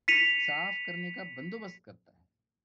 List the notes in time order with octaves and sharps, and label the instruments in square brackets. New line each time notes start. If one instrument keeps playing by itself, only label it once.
[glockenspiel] B6 C#7 D#7 F7